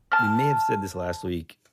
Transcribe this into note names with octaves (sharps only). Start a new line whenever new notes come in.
A5 F6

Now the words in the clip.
we may have said this last week.